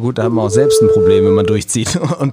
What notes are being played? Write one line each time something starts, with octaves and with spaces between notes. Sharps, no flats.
F#4
E4
F#4
A4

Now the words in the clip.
gut, da haben wir auch selbst ein Problem, wenn man durchzieht und